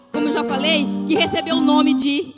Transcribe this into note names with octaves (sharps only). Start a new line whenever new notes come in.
A#3
G2
G5
C4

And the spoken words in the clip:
como eu já falei, que recebeu o nome de